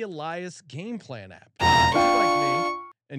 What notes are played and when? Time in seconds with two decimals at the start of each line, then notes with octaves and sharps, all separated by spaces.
1.61 E1 F2 A#5
1.94 D4 F4 G5 C#6